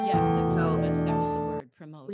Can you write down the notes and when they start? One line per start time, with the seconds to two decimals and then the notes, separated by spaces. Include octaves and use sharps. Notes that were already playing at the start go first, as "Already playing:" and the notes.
Already playing: A3 G5
0.14 E2
0.46 B2
0.78 D4
1.09 A3 A5